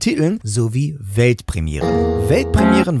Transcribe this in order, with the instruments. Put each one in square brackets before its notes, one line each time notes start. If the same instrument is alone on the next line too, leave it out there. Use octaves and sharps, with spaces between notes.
[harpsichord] E2 A#3
[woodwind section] F3 C4 C#4 [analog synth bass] A3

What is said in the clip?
Titeln sowie Weltpremieren. Weltpremieren